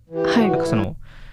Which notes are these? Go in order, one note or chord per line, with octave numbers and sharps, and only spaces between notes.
E3
G4
A2
F#4
E3
A2 E4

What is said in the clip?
はいなん。かその、いわ